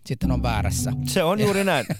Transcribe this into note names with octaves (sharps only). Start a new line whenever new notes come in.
B1 F3 C4 D4
E2 G#2 B2
C#3 B3